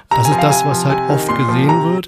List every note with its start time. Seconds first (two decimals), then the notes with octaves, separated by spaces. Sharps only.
0.11 C3 A#5
0.25 G#5
0.32 F3
0.38 F5
0.51 C3 G#5
0.71 F3
0.90 C3 G#5
1.09 D#3
1.29 A#2 C6
1.49 F3
1.68 C3 A#5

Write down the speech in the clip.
Das ist das, was halt oft gesehen wird.